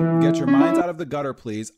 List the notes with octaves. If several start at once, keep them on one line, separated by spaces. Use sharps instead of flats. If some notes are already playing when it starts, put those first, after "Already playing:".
Already playing: E3
C#4
E4